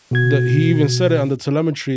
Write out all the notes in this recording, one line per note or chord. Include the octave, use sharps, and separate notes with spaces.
B2 F#4 G#6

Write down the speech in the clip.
the he even said it on the telemetry.